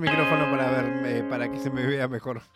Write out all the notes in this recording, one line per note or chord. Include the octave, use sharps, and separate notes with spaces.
C#4 G#4 C5 D#5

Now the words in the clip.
micrófono para ver, eh, para que se me vea mejor.